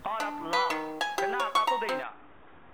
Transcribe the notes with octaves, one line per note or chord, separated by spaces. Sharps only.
D4
B4
D#3
G#5
G4
C#5
C#6
A#5
C4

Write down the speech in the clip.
লা। না, তা তো দেই না।